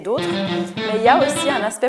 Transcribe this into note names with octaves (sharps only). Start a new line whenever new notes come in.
F3
G3
F3
A3
C4
D4
E4
G4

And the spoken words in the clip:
d'autres. Mais il y a aussi un aspect